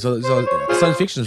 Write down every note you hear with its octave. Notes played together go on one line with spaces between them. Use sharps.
C5
C5
C#5
C#5
F4 G#4 C5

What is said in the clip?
Så, så Science fiction